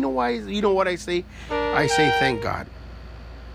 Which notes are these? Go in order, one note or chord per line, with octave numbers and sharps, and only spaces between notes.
D4 A#4
G5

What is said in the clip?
know why? You know what I say? I say thank God.